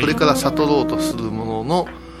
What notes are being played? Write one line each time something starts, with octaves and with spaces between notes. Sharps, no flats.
A#3
C4
C#4
D#4